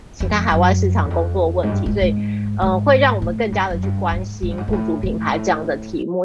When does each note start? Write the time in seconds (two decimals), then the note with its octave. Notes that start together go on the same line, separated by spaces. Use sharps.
0.20 F2
0.51 F#2
1.02 E2
1.11 F2
1.63 G#2
1.72 G2
1.86 G#2
2.02 G#2
2.62 G#2
3.22 A2
3.52 G2
3.70 F#2
3.83 G2
4.12 G#2
4.42 G#2
4.51 G2
4.58 G#2
4.68 G#2
4.73 A2
5.03 A2
5.25 G#2
5.33 A2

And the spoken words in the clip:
其他海外市场工作问题，所以，呃，会让我们更加的去关心雇主品牌这样的题目。